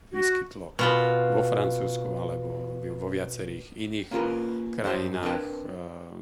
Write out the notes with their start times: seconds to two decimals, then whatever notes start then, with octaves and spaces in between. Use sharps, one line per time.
0.12 F#4
0.79 B2 F4 B5
4.11 A#3 C#4 F4 G#4 A#4 B4
4.84 G2 F#3 C5 A5 C6
5.23 C4 D4 A#4 B4 G5 A5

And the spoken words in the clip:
vyskytlo vo Francúzsku alebo vo viacerých iných krajinách.